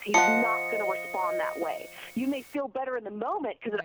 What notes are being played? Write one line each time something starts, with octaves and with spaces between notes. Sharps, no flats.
F3 D#5 F#5 A5 C#7